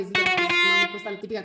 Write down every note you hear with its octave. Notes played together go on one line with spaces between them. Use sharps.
F#4
F#4
F4
F4